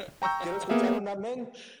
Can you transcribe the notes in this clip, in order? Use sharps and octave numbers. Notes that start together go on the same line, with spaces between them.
G5 A#5 C#6 E6 G6
A#3 B3 G#4 E5 F5